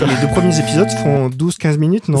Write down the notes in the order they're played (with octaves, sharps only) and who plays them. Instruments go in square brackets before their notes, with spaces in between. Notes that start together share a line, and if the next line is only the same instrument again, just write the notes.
[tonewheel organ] A#2 A3 E5 G5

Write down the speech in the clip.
les, les deux premiers épisodes font 12-15 minutes, non?